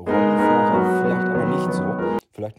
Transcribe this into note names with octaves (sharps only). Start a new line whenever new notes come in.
G#3 B3 D#4 A#4
G#3 B3 D#4 A#4
F#3 B3 F#4
F#3 B3 F#4
D#3 F#3 B3
D#3 F#3 B3
G#3 B3 F4 A#4